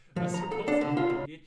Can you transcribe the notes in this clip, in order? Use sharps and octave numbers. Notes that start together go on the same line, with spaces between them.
F3
A#5
A4
D4
D3
F4
C#2